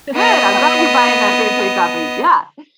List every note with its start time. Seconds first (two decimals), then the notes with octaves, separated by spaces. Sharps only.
0.14 B3 D#5